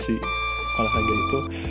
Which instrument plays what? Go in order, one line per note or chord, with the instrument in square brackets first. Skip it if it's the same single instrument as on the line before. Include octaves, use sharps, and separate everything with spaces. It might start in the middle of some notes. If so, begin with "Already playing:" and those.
[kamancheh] D6